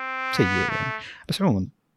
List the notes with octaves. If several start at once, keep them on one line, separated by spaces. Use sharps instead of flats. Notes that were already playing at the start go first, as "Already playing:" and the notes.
Already playing: C4
B3
A3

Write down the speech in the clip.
سيء يعني. بس عموما